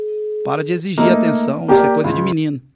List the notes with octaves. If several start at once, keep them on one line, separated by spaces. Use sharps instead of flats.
A3 A#3 D#4 A#4
A#3 G4 A#4 D5
C#2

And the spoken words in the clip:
Para de exigir atenção. Isso é coisa de menino.